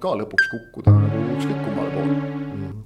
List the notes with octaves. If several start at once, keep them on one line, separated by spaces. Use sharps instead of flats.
G6
G#2 D3 C#4